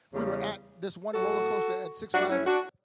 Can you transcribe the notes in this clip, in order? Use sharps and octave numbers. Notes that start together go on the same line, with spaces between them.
E2 C#3 G3
A2 F#3 A3 F#4 A4
G2 F#3 A3 D4 F#4
C#4 E4
D4 F#4